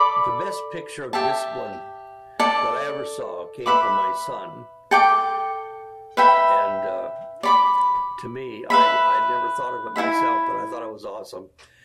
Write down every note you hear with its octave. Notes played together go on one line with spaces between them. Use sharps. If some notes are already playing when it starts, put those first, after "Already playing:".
Already playing: A4 D5 B5 D6
G4 E5 A5
A4 D5 A5
B4 E5 B5 D6
A4 G5 D6
B4 E5 G5 B5
D5 B5 D6
B4 E5 B5
E4 A4 E5 B5